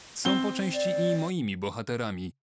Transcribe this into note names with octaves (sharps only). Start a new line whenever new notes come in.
C4 G7
D5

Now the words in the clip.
Są po części i moimi bohaterami,